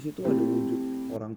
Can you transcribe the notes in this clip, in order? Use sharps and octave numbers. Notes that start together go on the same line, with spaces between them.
A3 C4 E4 G4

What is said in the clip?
situ ada wujud orang